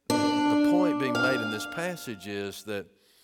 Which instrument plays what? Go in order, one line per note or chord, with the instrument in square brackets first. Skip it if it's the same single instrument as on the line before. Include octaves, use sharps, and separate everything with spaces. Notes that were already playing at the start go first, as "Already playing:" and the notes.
[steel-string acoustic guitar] D4
F5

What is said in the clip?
the point being made in this passage is that